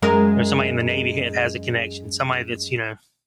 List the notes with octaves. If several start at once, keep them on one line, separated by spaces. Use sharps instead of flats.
F#2 G#3 A#4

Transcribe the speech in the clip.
or somebody in the Navy, it has a connection. Somebody that's you know,